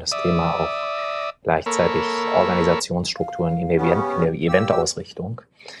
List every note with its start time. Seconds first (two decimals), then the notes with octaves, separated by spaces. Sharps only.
0.12 D5 E5 D#6
1.66 A#3 A4 A#4 C#5 B5 E6
3.17 F5
3.77 C#3 B3 C#4 G4
4.48 G4 F5 E6
4.73 F#4